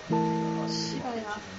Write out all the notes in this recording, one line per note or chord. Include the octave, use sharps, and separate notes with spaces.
E3 A3 E4 A#4 A5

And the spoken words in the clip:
那个西班牙。